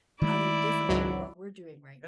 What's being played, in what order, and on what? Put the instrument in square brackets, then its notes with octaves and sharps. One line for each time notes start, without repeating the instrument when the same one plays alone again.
[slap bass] D#3 G#3 A3 [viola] E4 D5
[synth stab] G#1 C#2 F#3